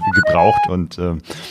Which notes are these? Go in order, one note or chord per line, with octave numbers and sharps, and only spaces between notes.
A5
F#6
D#5
G#5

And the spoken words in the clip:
gebraucht. Und ähm,